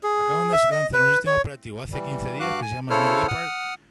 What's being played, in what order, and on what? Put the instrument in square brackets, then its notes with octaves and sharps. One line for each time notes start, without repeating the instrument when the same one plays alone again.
[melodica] G#4
E5
D#5
B4
C#5
[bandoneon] E3 G3
G2 F#4 F5 D6 F#6
G#5
C#3 E4 A4 C5 C#5 F6
F#5 D#6 F6